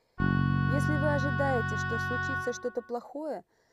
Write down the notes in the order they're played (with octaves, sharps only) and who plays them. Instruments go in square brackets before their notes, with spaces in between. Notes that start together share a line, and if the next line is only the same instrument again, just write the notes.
[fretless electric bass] F#1 [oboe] F#4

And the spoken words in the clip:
Если вы ожидаете, что случится что-то плохое,